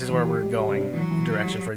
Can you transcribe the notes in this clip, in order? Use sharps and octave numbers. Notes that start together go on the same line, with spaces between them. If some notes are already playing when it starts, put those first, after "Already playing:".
Already playing: F#3
E3
G4
G3
G3
D4
E3 F#3
E3
E3
G3